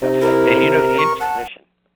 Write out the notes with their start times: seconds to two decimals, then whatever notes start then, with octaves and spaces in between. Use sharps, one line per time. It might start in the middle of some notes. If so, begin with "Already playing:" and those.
0.02 C3 D#4
0.21 E4 A#4
0.98 C#6
1.20 F#5 A5